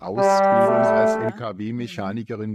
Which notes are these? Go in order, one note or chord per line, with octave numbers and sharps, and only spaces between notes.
G3
A3